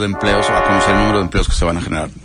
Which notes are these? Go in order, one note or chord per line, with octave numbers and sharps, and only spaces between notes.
D4 F4 F#4 G#4 C#5 D#5